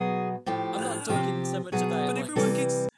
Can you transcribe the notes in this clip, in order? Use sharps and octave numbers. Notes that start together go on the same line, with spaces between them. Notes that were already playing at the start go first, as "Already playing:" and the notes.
Already playing: B2 F#3 G#4
A2 F3 G4
C3 F3 G4
B2 F#3 G#4
C3 E3 G3 A4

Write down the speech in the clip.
I'm not Um, talking so much about. but like, everyone gets